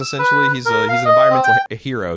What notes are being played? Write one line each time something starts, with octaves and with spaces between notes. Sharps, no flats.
E6
B4
A#4
F5
D#5
C4
G5